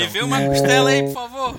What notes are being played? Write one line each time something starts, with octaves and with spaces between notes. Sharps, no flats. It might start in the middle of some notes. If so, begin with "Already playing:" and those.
C#3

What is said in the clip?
Me vê uma costela aí, por favor.